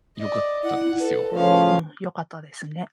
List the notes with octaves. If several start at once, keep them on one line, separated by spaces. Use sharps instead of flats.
D5 D#5
E4 F#5
A4 B4
A2 C#3 F3 C#4 F5